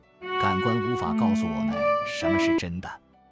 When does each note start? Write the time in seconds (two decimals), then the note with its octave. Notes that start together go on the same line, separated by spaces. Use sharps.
0.24 F#4
1.04 A3
1.75 D5
2.22 E4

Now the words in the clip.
感官无法告诉我们什么是真的，